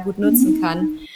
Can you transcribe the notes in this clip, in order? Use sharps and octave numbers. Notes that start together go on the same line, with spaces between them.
D4
A#3
C4
D#4